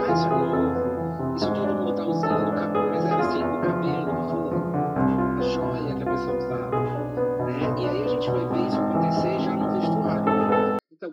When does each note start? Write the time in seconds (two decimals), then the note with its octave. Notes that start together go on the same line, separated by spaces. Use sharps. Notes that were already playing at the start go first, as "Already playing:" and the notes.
Already playing: F2 B3 G#4
0.08 E3 F4
0.31 C3 G#4
0.53 F2 A4
0.75 B3
0.97 E3
1.19 C3
1.42 G#2
1.64 D4
1.85 B3
2.08 E3
2.23 A4
2.30 G#2 G#4
2.52 D4
2.75 B3 G#4
2.96 E3
3.11 G#4
3.18 E2 F4
3.40 E2
3.63 F3
3.85 D3
4.07 E2
4.29 E2
4.51 F3
4.74 D3
4.96 C2
5.18 F4
5.40 B3
5.62 B2
5.85 C2
6.06 F4
6.28 B3
6.50 B2
6.72 B1 G#4
6.95 D4
7.17 B3
7.39 B2
7.61 B1
7.84 D4
8.06 B3
8.27 B2
8.50 G#1
8.72 G#1
8.95 E3
9.17 G#2
9.39 G#1
9.61 G#1
9.83 E3
10.05 G#2
10.27 G#1 A4
10.40 G#4
10.49 B3 A4